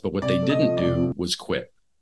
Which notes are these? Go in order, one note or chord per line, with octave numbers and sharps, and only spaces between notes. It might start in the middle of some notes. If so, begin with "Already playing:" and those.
C3 D5
A3
D#5
F3
D5
C3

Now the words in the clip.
But what they didn't do was quit.